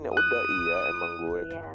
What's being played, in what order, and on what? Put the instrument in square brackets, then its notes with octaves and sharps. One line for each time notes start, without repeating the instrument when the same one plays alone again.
[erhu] D#6 [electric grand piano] F#6